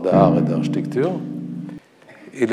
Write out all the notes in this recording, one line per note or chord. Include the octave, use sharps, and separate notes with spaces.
D3 F3 G3 A#3 B3 D4